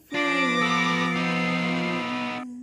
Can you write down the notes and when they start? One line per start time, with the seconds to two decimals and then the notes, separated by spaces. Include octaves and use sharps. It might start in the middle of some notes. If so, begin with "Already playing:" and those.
0.14 F3 D4 D6 A6 A#6 C7 D7
0.61 A4 B4 D#6 E6 C#7
1.16 B3 D#4 C7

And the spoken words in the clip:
forever.